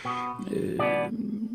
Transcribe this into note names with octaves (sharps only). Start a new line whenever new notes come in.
B2 B3
B2 B3 D5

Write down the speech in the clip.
euh,